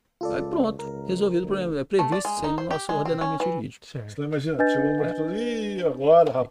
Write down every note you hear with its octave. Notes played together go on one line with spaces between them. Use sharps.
C#2 F4 A4 D5
C#2 A#4
D2
A3
D5
G#3
D#4
C5
G4
G#3
C4
C#4
E3
D4 B4 D#5 G#5 G6 A6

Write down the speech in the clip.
Aí pronto, resolvido o problema. É previsto isso aí no nosso ordenamento jurídico. Certo. Você não imagina, chegou um banco é. e agora, rapaz.